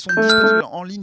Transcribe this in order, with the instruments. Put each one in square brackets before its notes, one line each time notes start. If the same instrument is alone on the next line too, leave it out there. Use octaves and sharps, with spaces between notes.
[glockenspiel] G6
[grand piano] A3
[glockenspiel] F6
[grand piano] A3